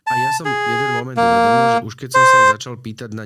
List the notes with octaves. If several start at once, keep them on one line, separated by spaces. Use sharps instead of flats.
A5
G#4
A#3
C5